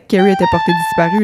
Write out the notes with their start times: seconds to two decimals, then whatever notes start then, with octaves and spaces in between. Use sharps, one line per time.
0.18 G5
0.43 A#5
0.52 A5
0.69 A5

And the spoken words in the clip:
que Carrie était portée disparue.